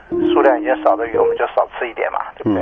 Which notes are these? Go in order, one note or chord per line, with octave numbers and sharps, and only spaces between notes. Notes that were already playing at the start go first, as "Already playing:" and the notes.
F4
D#4
A#4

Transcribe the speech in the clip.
数量已经少的鱼，我们就少吃一点嘛，对不对？